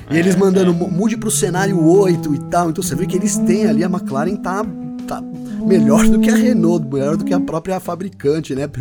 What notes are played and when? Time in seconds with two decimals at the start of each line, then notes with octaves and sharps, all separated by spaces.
0.13 F#3
0.74 F#3
0.82 G#3
0.99 A3
1.16 C#3
1.33 D3
1.51 E3
2.83 F#3
2.87 E3
3.10 G#3
3.33 A3
3.55 A3
3.78 G#3
4.01 G#3
4.14 A3
4.24 B3
5.50 G#3
5.61 A3
6.98 G#3
7.21 C#4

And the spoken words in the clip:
É, e eles mandando, é. mude pro cenário 8 e tal. Então você vê que eles têm ali, a McLaren tá, tá melhor do que a Renault, melhor do que a própria fabricante, né?